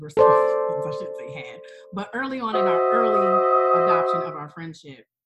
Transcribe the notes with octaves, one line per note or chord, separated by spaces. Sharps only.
A4 C5 D5
F#4 C5 D#5 E5